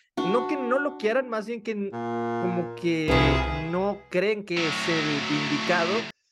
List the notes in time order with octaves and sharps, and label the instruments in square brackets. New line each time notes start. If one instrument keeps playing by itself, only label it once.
[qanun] D4 F#4
[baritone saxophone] A#2
[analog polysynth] C2 [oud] C3 B4 [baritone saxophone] F3 [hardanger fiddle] E4 G#4
[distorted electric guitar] A2 F#3